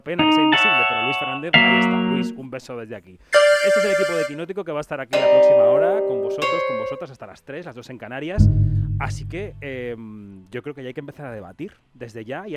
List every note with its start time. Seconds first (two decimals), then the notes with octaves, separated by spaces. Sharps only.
0.19 D#4
0.52 C#5 E5 F#5 A5
1.54 F#3 A#3 E5 F5
3.33 D5 F6 G6 A6 C7
5.13 G3 C4 D#4
6.42 C5 C#5
8.38 G1 G#2